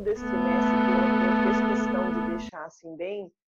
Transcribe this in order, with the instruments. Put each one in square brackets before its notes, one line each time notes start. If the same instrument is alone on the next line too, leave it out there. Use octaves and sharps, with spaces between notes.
[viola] A3 B3